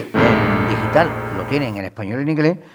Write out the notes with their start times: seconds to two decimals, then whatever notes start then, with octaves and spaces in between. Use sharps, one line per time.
0.14 A#1 F2 G#2 C3 D#3 A3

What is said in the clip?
en digital, lo tienen en español y en inglés,